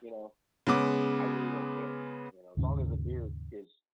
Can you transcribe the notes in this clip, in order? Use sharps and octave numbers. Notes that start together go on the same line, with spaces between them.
C#3 G#3 B3 D6
D#2 G#2 C#3